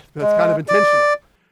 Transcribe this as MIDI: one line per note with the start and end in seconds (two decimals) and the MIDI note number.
0.21 0.55 56
0.69 1.13 74